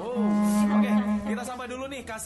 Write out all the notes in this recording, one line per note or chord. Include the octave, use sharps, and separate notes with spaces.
G#3